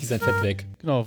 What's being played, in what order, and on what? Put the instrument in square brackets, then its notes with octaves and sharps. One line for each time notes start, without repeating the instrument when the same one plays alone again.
[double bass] G2 [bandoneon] A#4